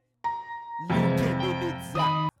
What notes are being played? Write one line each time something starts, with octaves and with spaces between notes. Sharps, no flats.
A#5
F2 C3 E3 G3 G#3
G5
D#3 D#5 B5 D#6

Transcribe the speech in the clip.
Nous kembe médias